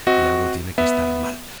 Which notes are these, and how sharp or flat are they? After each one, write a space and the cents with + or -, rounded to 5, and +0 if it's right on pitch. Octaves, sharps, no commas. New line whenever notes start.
C4 -5 F#4 +0 D#5 +25
B3 +0 E5 +0